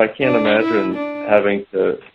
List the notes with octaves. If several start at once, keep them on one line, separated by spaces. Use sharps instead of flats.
D4
E4
D4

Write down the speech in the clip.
I can't imagine having to,